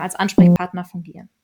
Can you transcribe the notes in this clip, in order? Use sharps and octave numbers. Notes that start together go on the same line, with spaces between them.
F3